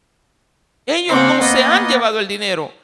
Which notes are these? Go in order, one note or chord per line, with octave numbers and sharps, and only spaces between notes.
C#3 A#3 C4 F#5
A#3 B3 D#5